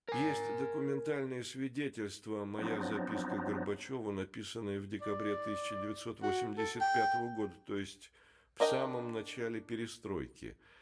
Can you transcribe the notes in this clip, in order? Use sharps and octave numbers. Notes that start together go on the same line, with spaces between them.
A#4 G#5
F3 F#3 B3 C4 D4 D#4
D5
F#4
A4
G5
D4 A#4 D#5 G5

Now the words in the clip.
Есть документальные свидетельства, моя записка Горбачева, написанная в декабре 1985 года, то есть в самом начале перестройки.